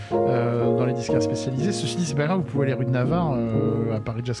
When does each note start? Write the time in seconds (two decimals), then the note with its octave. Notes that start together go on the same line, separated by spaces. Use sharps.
0.11 G#3 F4 A#4 C#5
0.59 A#3 F4 G#4 C#5
1.08 A#3 D#4 A#4 C#5
1.57 A#2 G#3 F4
2.06 C#3 A#3 C#4
2.55 A#2 A#3 F4 A#4 C#5
3.04 A#2 F3 G#3 C#4 F4
3.53 C#3 A#3 D#4 G#4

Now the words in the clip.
euh, dans les disquaires spécialisés. Ceci dit, c'est pas grave, vous pouvez aller rue de Navarre euh, à Paris Jazz